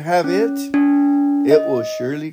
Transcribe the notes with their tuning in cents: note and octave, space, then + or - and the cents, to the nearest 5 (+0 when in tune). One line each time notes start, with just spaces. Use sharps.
C#4 +15
D4 -45
D#5 +10